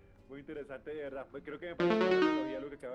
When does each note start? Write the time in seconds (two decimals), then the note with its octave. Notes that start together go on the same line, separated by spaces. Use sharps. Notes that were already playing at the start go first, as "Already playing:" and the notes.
1.80 F3
1.90 A3
2.01 F#3
2.11 F#4
2.22 D#4